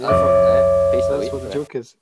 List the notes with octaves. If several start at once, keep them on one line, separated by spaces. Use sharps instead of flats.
C2 F2 C#5 E5 D6